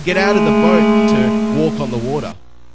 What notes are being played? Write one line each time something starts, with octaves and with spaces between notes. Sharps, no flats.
G#3 A3